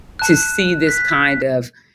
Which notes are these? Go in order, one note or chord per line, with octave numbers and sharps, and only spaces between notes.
A5 F#6
F#6 B6